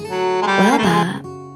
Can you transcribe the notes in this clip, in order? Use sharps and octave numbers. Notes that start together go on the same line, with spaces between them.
F#3
G#3
G3
A#3
A3
G#3